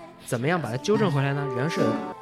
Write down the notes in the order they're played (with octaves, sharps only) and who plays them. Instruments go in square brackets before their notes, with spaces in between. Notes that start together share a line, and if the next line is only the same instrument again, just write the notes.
[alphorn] D4
[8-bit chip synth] C#3 A#5
[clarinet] G4
[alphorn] F#3 [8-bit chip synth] A3 C#4 D4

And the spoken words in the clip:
怎么样把它纠正回来呢？人是有一个